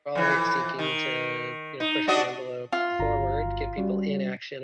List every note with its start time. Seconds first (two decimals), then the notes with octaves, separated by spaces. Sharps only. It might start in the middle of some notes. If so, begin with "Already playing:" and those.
0.15 F2 E3
0.79 D#3
1.80 D#4
2.08 D4 F#4 D#5
2.73 F4
2.99 G1 F#4 A#5
3.78 G3 C#4 F#4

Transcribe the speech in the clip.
always seeking to you know push the envelope forward, get people in action